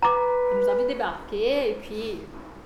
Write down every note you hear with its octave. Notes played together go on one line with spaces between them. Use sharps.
B4 A#5 D6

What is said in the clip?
nous a vu débarquer et puis